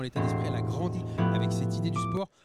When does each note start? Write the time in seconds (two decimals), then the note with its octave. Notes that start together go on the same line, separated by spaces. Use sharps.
0.16 E1 A2 C4 G4 C7
1.18 A2 F3 B3 E4 G4 F#6
1.96 D6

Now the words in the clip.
l'état d'esprit. Elle a grandi avec cette idée du sport.